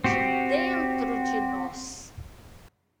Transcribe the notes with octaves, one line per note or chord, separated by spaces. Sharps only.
C4 F#4 G4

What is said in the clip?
de dentro de nós.